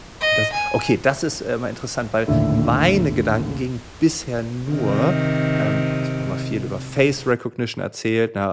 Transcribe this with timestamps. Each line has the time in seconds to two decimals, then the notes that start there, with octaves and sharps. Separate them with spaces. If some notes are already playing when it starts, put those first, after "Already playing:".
0.21 D#5
0.52 G#5
2.27 A#1 D#2 A2 D3 E5
4.71 C3 D#3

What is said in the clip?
Das, okay, das ist äh, mal interessant, weil meine Gedanken gingen bisher nur, ähm, ich habe auch mal viel über Face Recognition erzählt, ne?